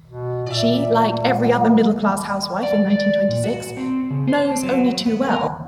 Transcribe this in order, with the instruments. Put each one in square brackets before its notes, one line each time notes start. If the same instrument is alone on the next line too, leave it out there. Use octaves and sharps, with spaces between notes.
[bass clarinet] B2
[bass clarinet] A#2 [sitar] D5 E5
[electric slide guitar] D5
D5
A#2
F#4
C4
C#3
C5
C4
F#3
B3
A#4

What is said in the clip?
She, like every other middle class housewife in 1926, knows only too well